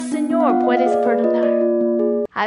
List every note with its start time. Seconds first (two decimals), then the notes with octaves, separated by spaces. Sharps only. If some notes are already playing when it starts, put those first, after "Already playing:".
Already playing: B3
0.12 D4
0.30 B3
0.40 F5
0.49 F4 F#5
0.64 A#3 D#5
0.77 F5
0.86 G#4
0.92 D5
1.05 A#3 B4
1.24 F4 D#5
1.43 A#3 D5
1.61 F4
1.81 A#3
1.99 G#4